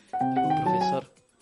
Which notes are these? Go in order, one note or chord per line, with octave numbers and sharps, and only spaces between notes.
F#5
C3 G5
F#5
D#3
G5
F#3 A5
G#5